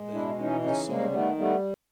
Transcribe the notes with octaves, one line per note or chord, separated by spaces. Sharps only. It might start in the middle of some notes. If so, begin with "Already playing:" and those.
Already playing: G#3
B2 D4 E4
E3 C#4 D#4
C#3 C#4 D#4
G3 G#3 A#3
D#3 A3 B3
G3 A3 B3